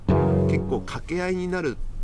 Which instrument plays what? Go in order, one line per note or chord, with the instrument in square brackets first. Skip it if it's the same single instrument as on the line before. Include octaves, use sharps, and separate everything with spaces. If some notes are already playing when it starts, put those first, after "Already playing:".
[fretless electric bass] F#2 C#3 E3